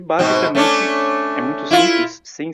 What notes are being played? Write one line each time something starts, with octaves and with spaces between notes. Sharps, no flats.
G#2 B2 C4
A3 C#4 D4
E4 F4